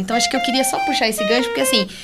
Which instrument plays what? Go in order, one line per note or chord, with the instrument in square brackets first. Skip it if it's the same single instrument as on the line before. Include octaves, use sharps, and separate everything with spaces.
[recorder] F5
G5
F5
G5
G5
D#5
A#4
C5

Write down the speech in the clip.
Então, acho que eu queria só puxar esse gancho, porque, assim,